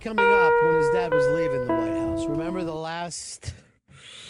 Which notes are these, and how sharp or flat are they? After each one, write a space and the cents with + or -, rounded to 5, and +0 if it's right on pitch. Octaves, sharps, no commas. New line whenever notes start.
A#4 +25
B4 +30
E4 +0